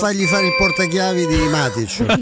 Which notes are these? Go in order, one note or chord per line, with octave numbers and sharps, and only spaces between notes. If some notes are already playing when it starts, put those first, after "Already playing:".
C5 D7
B4